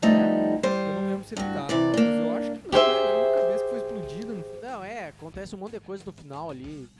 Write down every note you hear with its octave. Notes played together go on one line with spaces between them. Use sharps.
F3 G3 A3 B3 D#4
G3 C5
G2 F#4
C3 E3 D5
A#3 D4
G4 G#4 C5 E5